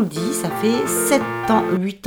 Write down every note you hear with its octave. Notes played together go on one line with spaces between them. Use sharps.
F3 A3
A#2 G4
A4
F3 A3
A#4
A#2
G5
F3 A3